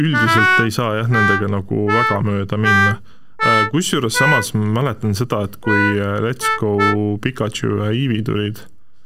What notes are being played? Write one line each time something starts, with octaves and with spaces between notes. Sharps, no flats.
D4
E4
F#4
G4
A4
G4
A4
B4
B4
A4
A4